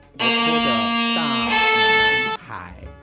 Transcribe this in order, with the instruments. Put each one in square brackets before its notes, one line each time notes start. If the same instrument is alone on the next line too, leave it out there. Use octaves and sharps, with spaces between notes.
[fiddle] A#3
A4